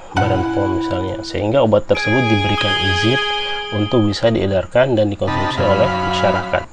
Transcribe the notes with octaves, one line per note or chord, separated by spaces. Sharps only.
E4 F#5 F#6
G#4 G#5 D7
D#6 G7
C3 D#4 A5 B5
F#2 F5 B5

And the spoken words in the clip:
Badan POM misalnya. Sehingga obat tersebut diberikan izin untuk bisa diedarkan dan dikonsumsi oleh masyarakat.